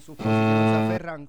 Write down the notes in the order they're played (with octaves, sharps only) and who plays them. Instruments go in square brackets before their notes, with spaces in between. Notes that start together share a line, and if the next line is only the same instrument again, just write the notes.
[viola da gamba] A2